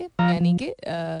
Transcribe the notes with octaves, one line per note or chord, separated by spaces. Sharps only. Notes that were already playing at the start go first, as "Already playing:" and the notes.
F3 F5 A#5
F3